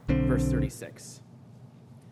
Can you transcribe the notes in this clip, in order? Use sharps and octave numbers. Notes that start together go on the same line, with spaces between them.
B1 D3 C4